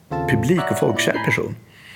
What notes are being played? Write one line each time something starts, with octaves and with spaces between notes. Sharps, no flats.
D#2 C#3 C4 F4 A4 A5
C#5 D5 E5 F#5 A#5 F#6
A#2 E4 D5
A2 G#5 A#5 B5 G6 C7